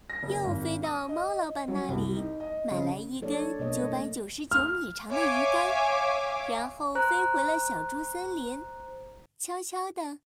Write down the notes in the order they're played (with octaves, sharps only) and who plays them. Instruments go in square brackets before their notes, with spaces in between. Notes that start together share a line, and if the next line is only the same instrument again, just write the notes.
[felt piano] A#6
F#1
G#1
D#6
D#5
F#3
C2
D#4
D#5
C#3
[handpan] F#3 A#3 D4 A4 C#5 D5
B2 A#3 B3 A4 C#5 D#5
A3
[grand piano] F6
[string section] C#5 E5 F5 G#5 D6
[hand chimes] C5 A#5 F#6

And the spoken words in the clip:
又飞到猫老板那里，买来一根九百九十九米长的鱼竿，然后飞回了小猪森林，悄悄的